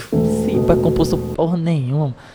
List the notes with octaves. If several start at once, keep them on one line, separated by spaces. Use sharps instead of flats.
E1 A3
B2